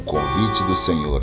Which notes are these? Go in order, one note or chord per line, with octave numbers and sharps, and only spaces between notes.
A2 F#4 G4 C#6 D6